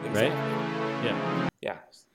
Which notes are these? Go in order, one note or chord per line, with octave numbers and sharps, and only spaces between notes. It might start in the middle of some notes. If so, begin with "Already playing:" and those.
Already playing: C#3 E3 A3
C#3 F3 G#3 C4 D#4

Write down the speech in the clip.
Exactly. Yeah, Yeah.